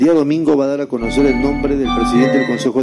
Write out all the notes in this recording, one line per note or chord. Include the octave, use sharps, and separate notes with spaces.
D#1 B3 D4 C#7
E1 B3 G5 D6
D3 C5 A#6 B6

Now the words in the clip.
día domingo va a dar a conocer el nombre del presidente del Consejo